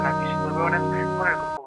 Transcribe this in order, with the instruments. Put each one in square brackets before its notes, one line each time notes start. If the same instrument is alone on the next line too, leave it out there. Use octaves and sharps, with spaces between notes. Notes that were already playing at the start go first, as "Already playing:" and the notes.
Already playing: [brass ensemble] F#2 D#3 F#3 [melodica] D#4
[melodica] D#4